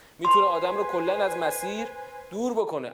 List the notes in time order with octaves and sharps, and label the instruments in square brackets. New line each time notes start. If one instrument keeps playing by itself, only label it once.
[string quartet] B4 C5 G#5 [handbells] C6